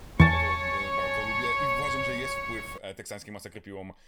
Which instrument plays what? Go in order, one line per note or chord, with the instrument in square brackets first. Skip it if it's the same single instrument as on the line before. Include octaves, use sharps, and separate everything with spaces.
[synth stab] E2 [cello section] C#5 [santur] G#5 A5 C#6